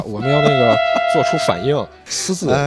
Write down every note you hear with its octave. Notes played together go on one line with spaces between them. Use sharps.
E5 F5